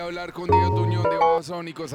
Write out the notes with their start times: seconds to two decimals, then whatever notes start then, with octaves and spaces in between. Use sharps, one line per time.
0.49 F#2 G#4 A#5
0.72 A2
1.04 B4 D5 B5
1.21 B4 G#5 C#6